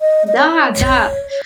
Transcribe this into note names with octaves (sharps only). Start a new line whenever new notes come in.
D#5
D#5
C#5
C#5